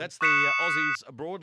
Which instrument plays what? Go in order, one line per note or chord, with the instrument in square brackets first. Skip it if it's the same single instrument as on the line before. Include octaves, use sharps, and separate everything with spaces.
[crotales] C#6 D#6 F#6 B6 C#7 E7